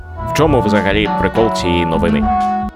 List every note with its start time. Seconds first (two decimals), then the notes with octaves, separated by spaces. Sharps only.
0.18 G#2 E4
0.27 E3
0.38 B2
0.47 A2 D4
0.62 G#3
0.76 F#3
0.91 E3
1.05 F#3 D4
1.20 D3
1.35 F#3 E4
1.63 D4
1.93 G#3
2.08 A3
2.22 G#3 F#4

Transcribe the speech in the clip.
в чому взагалі прикол цієї новини?